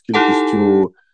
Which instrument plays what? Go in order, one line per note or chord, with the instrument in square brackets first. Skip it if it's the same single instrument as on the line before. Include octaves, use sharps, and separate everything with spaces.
[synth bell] D#4 E4 G4 A4 F#5 A5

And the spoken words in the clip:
кількістю